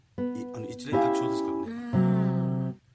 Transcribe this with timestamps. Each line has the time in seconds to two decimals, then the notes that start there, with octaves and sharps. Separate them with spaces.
0.18 B3
0.92 C#4 E4 G4 D#5 F5 G#5
1.93 C3 F#3